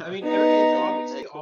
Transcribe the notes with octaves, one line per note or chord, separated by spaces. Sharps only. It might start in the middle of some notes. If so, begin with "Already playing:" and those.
B3 D#4